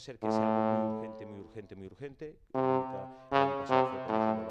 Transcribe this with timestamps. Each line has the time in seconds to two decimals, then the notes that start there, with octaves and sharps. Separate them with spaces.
0.23 A2
2.55 C3
3.32 C#3
3.70 C3
4.09 A2